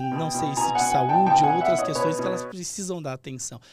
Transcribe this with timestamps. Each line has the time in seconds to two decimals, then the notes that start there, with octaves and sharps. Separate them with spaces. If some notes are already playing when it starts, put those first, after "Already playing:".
Already playing: G5
0.12 B2
0.34 B2
0.57 B2 G#5 A#5
0.75 F#5 G#5
0.81 B2
0.92 F#5 G#5
1.04 B2
1.09 G5 A5
1.26 B2 G5 A5
1.43 F#5 G#5
1.49 B2
1.61 E5 F#5
1.73 B2
1.78 C#5 D#5
1.95 B2 B4 C#5
2.19 B2